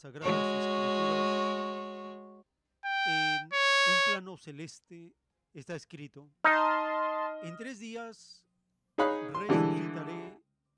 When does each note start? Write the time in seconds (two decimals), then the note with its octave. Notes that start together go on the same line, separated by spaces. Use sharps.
0.22 G#3 F#4 C#5
2.85 G5
3.53 C#5
6.44 D#4 D#5 A5 C6 D#6 F6
8.98 D#4 G#4 C#5 F5 B5 F#6
9.35 C6
9.49 D3 E3 G3 G#3 D4 E4